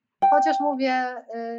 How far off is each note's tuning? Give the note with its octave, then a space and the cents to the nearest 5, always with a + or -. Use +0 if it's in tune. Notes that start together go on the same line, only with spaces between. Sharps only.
G5 +0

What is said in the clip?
Chociaż mówię,